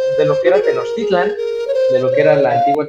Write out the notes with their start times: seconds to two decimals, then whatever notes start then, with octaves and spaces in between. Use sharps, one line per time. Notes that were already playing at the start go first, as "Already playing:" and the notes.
Already playing: C5
0.44 F#4
0.53 G#4
0.63 A#4
1.00 G#4
1.37 A#4
1.67 C#5
1.74 C5
2.06 C5
2.11 C#5
2.49 F5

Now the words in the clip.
lo que era Tenochtitlan, de lo que era la antigua